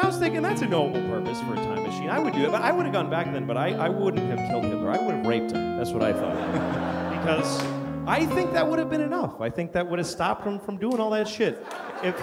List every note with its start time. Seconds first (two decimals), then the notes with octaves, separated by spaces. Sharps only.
0.03 C3 F4
0.26 A3 A4
0.49 D#3 A#3 A#4
0.72 F#3 F#4
0.94 F#3 A#3 F#4
1.26 A#3 A#4
1.41 C3
1.56 A3 A4
1.77 A4
1.86 C#3 F#3 F#4
2.18 A4
2.25 F#4
2.33 F#3 A3 A4
2.48 F4
2.79 C#3
3.25 C#3
3.71 A3
4.17 A#2 F#3 F#4
4.38 F#5
4.50 F5
4.62 A3 D#4 D#5
4.94 F#4 F#5
5.09 A3
5.24 F4 F5
5.54 F2 F4 F5
6.01 C4 D#4 D#5
6.47 F2
6.93 C4
7.38 C#3 C#4 C#5
7.85 D#2
8.30 C#3 C4 C5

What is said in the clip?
I was thinking that's a noble purpose for a time machine. I would do that, but I would have gone back then, but I, I wouldn't have killed Hitler. I would have raped him. That's what I thought. because I think that would have been enough. I think that would have stopped him from doing all that shit. If